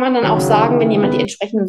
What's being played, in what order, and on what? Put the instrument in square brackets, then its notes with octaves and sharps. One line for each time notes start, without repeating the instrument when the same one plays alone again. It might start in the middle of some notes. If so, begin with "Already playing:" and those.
[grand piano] D#3 [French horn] F#3
[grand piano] C#3
D#3
[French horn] E3
[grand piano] B3